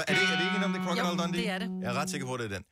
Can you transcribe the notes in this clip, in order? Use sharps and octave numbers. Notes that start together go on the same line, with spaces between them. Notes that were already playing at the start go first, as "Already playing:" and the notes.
F#3 F#5